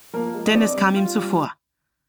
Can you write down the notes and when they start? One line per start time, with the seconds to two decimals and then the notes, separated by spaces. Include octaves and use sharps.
0.13 F3 A#3 A#4
0.34 G#3
0.46 D#5
0.55 C4 D4 D5
0.76 G3
0.96 F4
1.16 G3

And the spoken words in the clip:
Dennis kam ihm zuvor.